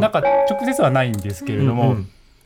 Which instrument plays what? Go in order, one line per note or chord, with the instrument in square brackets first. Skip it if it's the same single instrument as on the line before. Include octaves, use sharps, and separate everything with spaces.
[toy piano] C#5 G#5 A5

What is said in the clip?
なんか直接はないんですけれども、うんうん